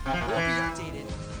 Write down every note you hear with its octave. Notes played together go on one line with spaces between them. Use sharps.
C3
F3
A#2
A2
E3